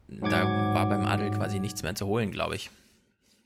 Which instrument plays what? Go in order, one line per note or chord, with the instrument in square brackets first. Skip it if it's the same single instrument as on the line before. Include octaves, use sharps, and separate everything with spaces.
[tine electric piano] G#2 F#3 F#5 D6 G#6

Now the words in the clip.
Da war beim Adel quasi nichts mehr zu holen, glaube ich.